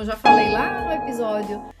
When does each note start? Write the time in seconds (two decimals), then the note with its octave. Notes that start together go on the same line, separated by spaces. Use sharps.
0.25 G#5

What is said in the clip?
eu já falei lá no episódio